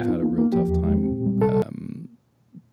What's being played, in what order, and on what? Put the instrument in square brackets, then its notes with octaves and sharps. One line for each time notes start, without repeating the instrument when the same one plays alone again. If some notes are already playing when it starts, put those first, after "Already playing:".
Already playing: [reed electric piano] B3 F4
D#4
A#3
A#3
F3 G4
E2
G#3
C4
A#2
G3
C3 A4